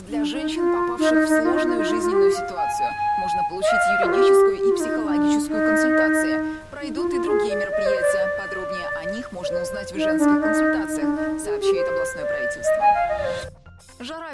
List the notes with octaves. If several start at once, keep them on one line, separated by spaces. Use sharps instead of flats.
D4
D#4
F4
D#4
D#4
D#4
F4
D#4
F4
D#4
F4
F4
G4
F5
G#5
G#5
D#5
F5
F4
G4
G4
F4
D#4
D4
D#4
D#4
F4
F4
G#4
D5
D#5
C5
D5
D5
D5
C5
D#4
D4
D#4
D#4
D4
D#4
G#4
G4
C5
D5
D#5
G#5
F5
D#5
D5
C5